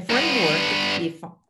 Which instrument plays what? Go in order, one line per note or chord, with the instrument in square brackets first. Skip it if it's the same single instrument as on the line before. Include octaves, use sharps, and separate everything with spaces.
[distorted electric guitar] G2 B3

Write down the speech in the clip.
framework, if